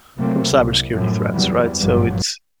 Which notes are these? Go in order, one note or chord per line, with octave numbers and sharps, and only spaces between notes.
C3 F#3 A3 A#3 C4
C2
F#2 A2 F3
E2 C3 E3 F#3 G3
G#1 G2 A#2 F3 F#3